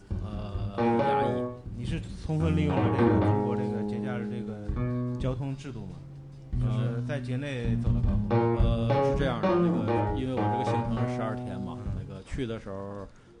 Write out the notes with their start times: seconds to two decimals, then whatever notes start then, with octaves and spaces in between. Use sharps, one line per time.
0.11 F#2
0.33 F#2
0.54 G#2
0.78 A#2
0.99 C#3
1.21 B2
1.66 G#2
1.84 F2
1.88 F#2
2.10 F#2
2.40 F2
2.69 F#2
2.77 G#2
2.85 F#2
2.98 A#2
3.06 G#2
3.14 F#2
3.21 G#2
4.68 C#3
4.76 B2
5.20 C#3
6.53 B2
7.64 A#2
7.86 A#2
8.03 A#2
8.08 G#2
8.30 A#2
8.60 A#2
8.90 C#3
9.14 F3
9.19 D#3
9.43 F#3
9.49 F3
9.78 G#2
9.88 A#2
9.96 G#2
10.08 F#2
10.37 G#2
10.66 A#2
10.85 A#2
10.97 B2
11.85 C#3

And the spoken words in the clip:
呃，很压抑。你是充分利用了这个中国这个节假日这个交通制度吗？就是在节内走的高速是吧？呃，是这样的，那个因为我这个行程是十二天嘛，嗯那个去的时候